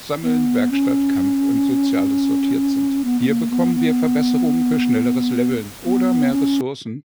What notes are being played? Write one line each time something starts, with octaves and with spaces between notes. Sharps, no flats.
B3
C#4
B3
B3
A#3
B3
B3
B3
C#4